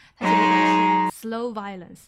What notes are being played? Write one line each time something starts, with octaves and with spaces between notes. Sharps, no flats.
F#3 G#3 D#4